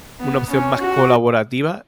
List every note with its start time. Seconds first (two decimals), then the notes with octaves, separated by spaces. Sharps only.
0.20 B3
0.50 C#4
0.80 F#4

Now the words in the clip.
una opción más colaborativa?